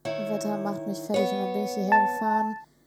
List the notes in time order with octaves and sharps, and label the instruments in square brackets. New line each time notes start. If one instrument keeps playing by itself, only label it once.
[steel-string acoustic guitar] D#3 E4 C#5
B3 C#5
[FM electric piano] A5